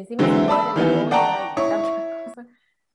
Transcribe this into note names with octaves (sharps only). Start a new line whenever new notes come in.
D3 E3 F#3 G#3 C4 E4
D5 A5 B5 E6
D#3 E3 G3 B3
D5 F#5 G5 A5 A#5 C#6
E4 C#5 C#6